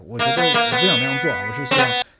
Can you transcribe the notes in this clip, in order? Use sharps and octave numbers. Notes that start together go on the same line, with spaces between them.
A#3
B3
A#3
B3
C4
B3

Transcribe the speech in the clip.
我觉得我不想那样做啊，我是希望